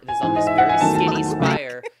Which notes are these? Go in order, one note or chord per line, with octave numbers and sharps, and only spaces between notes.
G#5
G#2 E3 G#3 G#5
D#5
E5
F#5
G#5
E2 D#3 F#3 A3 A5
A5
C#3 F#3 A3